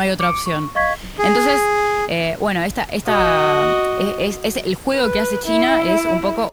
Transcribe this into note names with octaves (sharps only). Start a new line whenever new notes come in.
D6 C#7 D7
C#6
D#5 F5 C#6 G#6 B6
G#4
F#4 D#5
B4
E4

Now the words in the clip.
hay otra opción. Entonces, eh, bueno, esta, esta eh, es, es el juego que hace China es un poco